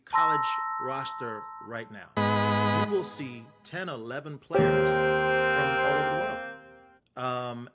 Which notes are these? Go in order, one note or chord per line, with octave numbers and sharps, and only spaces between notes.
A5 A#5 C6 E6 A#6
G#2 G#3 B3 D#5 B5
D#2 A#3 C4 G4 C5 C#5